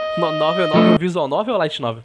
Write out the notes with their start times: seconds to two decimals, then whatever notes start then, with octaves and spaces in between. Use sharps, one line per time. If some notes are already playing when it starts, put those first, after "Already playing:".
Already playing: D#5
0.74 F3 A3 D4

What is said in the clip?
No, novel, novel, visual novel ou light novel?